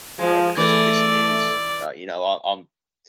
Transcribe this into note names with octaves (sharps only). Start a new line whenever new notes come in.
F3 G#3
E3 A3 D5